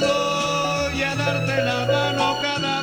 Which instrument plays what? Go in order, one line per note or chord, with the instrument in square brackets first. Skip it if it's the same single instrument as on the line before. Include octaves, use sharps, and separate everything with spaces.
[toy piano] B4 C#5 E5
B4
E4
B4
C#4 D5 F#5
C#4
E4
C#4
B4 C#5 E5
B4
B4 C#5 E5
B4
F#5
B4 C#5 E5
G4 D5 F#5
B4 F#5 A5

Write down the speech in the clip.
voy a darte la mano cada